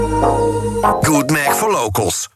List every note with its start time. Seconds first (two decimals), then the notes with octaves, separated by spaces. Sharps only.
0.22 C#2 C#3 F3 A#3
0.83 F2 D#3 G#3 F#5
1.15 D#5
1.46 C#3 F#3 A#3 F5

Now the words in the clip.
Good Mac for Locals.